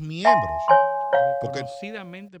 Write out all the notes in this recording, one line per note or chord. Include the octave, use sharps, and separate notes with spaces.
E5 G#5 A5 C6
C#5 G#5 C6
C#5 F5